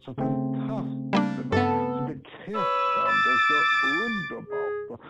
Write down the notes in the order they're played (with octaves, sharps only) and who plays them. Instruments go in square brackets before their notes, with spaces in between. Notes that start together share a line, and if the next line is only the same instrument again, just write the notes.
[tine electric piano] C#3 A3 C4
[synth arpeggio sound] G3 A#3 D4
[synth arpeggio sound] G2 [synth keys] B3 A4
[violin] B4 C#5 [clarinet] E6
[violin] D6 A6
[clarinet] G#4